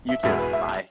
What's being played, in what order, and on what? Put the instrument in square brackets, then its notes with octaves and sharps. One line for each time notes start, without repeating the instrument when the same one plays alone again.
[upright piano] E5
[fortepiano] E2 B2 G#3 [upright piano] E5
[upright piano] B4
E5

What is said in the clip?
You too. Bye.